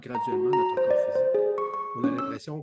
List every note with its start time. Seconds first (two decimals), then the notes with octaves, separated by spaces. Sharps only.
0.15 A#5
0.32 F#4
0.53 A#5
0.77 C5
0.91 D5
1.15 C5
1.34 G#4
1.58 C#6
1.74 C#6
2.04 C#4
2.19 E6